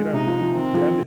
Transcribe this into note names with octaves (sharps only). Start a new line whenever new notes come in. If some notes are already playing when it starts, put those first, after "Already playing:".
Already playing: F3 G#3
C3 D#4
F3
F3
D#3 C4
F3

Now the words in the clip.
eran grandes